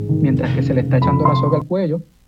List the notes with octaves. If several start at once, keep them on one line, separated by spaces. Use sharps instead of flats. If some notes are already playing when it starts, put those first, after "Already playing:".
Already playing: A1 G#2 G#3
D#3
F1
C#3
F1
F2 B5
F1 C6